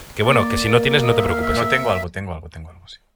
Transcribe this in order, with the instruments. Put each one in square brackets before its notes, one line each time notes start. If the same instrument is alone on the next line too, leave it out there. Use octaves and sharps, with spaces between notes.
[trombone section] A#3 [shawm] D5
[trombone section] A#3
[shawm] D#5
E5
F5
E5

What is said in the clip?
Que bueno, que si no tienes, no te preocupes. No ¿eh? tengo algo, tengo algo, tengo algo, sí.